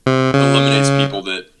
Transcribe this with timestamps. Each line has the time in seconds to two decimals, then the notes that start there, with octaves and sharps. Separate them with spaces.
0.06 C3
0.34 C#3